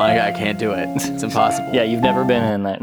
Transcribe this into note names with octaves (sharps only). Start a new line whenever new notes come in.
E5
F3 F5
F3
C#4
C#3
E4 F5
E4
G3 A5
A2